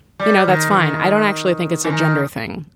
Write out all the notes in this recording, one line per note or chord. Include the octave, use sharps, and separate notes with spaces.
G3
D#3
E3
D#3
E3
D#3